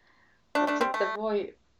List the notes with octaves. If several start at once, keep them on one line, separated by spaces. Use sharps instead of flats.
A3 D4
A3 D4
G3 C4
A3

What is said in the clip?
Mutta sitten voi